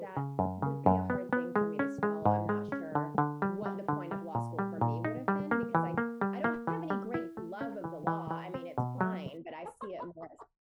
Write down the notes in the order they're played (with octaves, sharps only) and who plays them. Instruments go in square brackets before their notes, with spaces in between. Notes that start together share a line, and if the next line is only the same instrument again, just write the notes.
[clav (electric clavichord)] C#3
F#2
C#3
F#2
B3
B3
G#3
C#4
G#3
G#2
G#3
C#4
D3
D3
G3
G3
D3
G3
A#2
G3
A#2
D#4
G3
A#3
E3
A#3
G3
A#3
E3
G3
E4
A3
C#4
E3
E3
E3
C4
B2
F#3